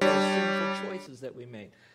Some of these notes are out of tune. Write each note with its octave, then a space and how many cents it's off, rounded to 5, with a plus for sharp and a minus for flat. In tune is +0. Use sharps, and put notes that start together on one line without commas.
G3 -10 D4 +15 C#5 +0